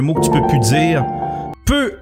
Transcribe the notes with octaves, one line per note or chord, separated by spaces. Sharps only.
D2 D3 F3 A#3 A#5
A5
G5
F5
G5
G5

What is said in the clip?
mot que tu peux plus dire, peu